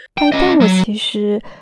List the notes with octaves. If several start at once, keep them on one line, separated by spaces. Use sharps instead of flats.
G5
C#4 D#5
F#3